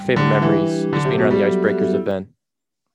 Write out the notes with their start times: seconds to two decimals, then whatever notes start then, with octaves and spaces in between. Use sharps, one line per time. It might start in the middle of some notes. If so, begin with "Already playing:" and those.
Already playing: G3
0.16 D3 D4 G4
0.42 E3 G3
0.68 D4 G4
0.93 D3 F#3
1.05 C3
1.18 B2 B3 F#4 A4 E5
1.31 G3
1.43 F#3
1.69 B3 F#4 A4 E5
1.94 E4